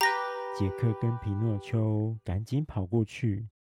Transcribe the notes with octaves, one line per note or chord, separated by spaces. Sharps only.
G4 B4 A#5 A#6